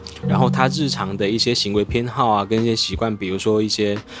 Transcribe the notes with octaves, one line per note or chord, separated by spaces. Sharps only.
C#3 F#3 A#4 B4